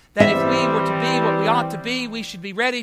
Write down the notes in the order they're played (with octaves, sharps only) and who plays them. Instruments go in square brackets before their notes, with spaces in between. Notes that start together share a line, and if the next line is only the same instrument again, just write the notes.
[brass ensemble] E3 G3 C4 [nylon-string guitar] E5